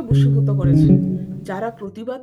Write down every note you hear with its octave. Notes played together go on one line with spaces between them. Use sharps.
C#3
C#3
D#3
C#3
F#3